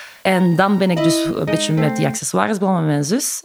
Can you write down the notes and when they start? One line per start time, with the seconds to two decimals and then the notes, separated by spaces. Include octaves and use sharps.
0.30 A#5
0.97 E4 D#5
1.47 G#3 D#4
1.77 A3 C4